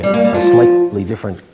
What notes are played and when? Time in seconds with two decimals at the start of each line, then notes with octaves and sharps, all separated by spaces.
0.03 G3
0.14 A#3
0.24 G3
0.34 F3